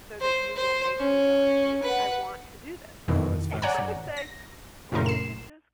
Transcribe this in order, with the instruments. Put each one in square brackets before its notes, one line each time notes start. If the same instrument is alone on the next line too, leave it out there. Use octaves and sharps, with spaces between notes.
[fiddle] C5
C5
C#4
B4 F#5
[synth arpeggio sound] F2 B2 D#3 E3
C#5 D5 F#5 G#5 A#5
A#6
A#1 F#2 A2 C#3 A#4 C6
C7 E7